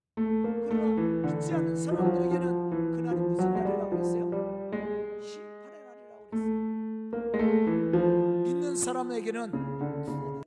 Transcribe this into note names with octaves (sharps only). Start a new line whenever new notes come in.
A3
A#3
A3
E3
D3
E3
F3
F#3
F3
F3
E3
F3
F#3
G#3
G3
F3
G3
G#3
A3
A#3
G#3
A3
E3
F3
C#3
D3
C#3